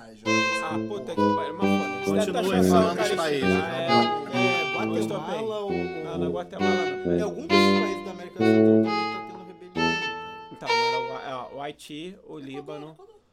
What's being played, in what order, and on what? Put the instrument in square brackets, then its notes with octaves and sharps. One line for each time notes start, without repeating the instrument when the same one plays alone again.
[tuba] A2 [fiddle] C5
[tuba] A2
[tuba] G#2 [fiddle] B4
[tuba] G2 [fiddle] G4
[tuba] G2
F#2
[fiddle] F#4
[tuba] F#2 [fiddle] G4
[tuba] A#2 [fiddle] G#4
[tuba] B2 [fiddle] G4
[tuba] A2
[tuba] F2 [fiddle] F#4
[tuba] F2
[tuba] G2 [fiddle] F#4
[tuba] F2
[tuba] G2 [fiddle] F4
[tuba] A2 [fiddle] F#4
[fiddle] G#4
[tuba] E2 [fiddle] A4
[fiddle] A#4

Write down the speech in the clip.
né, pessoal? Ah, puta Porra. que pariu, mas foda-se. Continuem falando dos países, ah, um- É, um estopim. Guatemala ou. Não, não, Guatemala não. pera. É, algum desses países da América Central também tá tendo rebelião aí, cara. Então, era o, é, o Haiti, o Líbano,